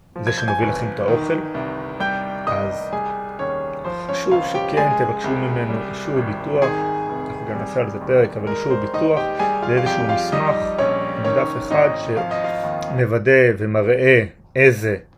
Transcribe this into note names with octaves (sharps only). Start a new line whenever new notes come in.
F3
G#6
G6
G#5 G#6
G1
D#3
C2
G3 G5 G6
C2 D#5 D#6
G3 G#4 G#5
D#2 C#4 C#5
F3 C5
C#4 C#5
C#2 F4 F5
G4 G5
G#3 G#4 G#5
C2
G3
G#1
D#3 G#4 G#5
F1
G3
D#2
G#3 A#4
C5
D#2 D#4 D#5
G4 G5
G3 G#4 G#5
F4 F5
F5
F2 G4 G5
F4 F5
G3 D#4 D#5
A#1 C#4 C#5
D#3 C#4 C#5
G#1 D#4 D#5
F3 F5
D#5
F4 F5
D#2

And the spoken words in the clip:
זה שמביא לכם את האוכל, אז חשוב שכן תבקשו ממנו אישור ביטוח, אנחנו גם נעשה על זה פרק, אבל אישור ביטוח זה איזשהו מסמך עם דף אחד שמוודא ומראה איזה